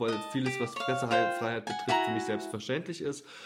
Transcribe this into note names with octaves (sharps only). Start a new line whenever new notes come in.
D#5 A5
G4
C#5 F5
F4 C5 G5
F#5 G#5
E4 F#4 G#5 A#5